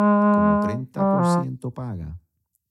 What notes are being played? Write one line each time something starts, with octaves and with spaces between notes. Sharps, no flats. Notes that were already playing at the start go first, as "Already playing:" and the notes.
Already playing: G#3
G3
F3